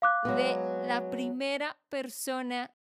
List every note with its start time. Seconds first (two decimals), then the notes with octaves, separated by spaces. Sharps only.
0.02 F5 D6 F#6
0.25 F#3 G#3 B3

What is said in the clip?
de la primera persona